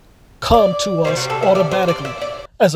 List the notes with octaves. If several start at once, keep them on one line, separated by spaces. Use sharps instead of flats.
D5
C3 E3 G3 C5
F#4
A4
E5
D5
C5
D5
E5
D5